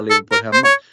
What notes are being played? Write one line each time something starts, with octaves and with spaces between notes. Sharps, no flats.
A4
A#4
C5
C#5